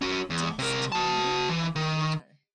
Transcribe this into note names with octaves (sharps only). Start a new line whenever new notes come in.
C#4 F#4
E2
C3 A#4
F#4 A5
E3
D#3